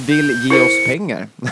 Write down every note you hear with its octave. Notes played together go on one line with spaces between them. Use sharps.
G6
E4 A#4 C5 C#7